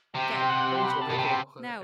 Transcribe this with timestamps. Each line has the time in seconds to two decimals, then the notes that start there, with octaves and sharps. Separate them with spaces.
0.14 C3 G5
0.49 F#5
0.67 G5
0.75 C6
0.84 B5
1.01 A5
1.10 B2
1.18 C3 G5